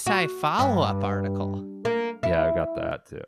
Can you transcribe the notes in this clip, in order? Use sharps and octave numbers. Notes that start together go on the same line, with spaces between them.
F#4
G2
A#3
E4